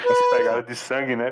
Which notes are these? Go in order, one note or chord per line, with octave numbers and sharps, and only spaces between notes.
B4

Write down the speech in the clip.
Essa pegada de sangue, né?